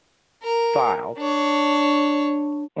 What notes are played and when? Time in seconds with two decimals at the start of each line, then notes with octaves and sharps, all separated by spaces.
0.43 A#4
1.18 D4 C#5